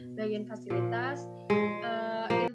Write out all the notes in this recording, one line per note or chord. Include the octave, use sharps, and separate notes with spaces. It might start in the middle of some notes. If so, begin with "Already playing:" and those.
Already playing: B2
A#2 F3
G#3
F3 A#3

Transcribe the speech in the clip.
bagian fasilitas, uh, itu